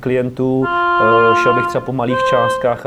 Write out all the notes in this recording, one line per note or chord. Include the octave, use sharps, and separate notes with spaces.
F4
C5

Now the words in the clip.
klientů, eh, šel bych třeba po malých částkách